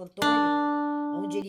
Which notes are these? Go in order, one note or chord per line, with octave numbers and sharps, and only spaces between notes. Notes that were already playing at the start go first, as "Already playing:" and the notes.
D4